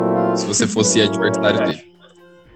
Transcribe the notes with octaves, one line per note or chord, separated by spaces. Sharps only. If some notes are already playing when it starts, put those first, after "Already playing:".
Already playing: A#2 F#3 A3 C4 E4
F4
A2 F#3 A#3 C#4 E4 B4
A#4